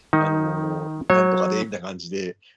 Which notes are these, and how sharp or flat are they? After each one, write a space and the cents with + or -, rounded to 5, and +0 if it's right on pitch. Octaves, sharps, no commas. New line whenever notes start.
D#3 +0 D#4 +20
F#3 +0 C#5 -30